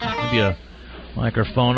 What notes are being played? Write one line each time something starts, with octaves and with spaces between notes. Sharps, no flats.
A#3
A3
A#4
D4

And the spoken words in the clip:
Maybe a microphone.